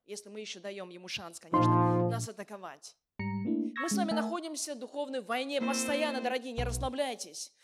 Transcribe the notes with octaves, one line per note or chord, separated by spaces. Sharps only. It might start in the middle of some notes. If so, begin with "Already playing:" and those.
A#1 F3 D#4 C6
G#2 G3 A#5 C#7
A3 A#3 D4 E4
C#6 E6 G#6 A#6
G#3 C#4
A3 A#4 E5 F#5 G#5 A5
A#3 C4 E4 C5
B1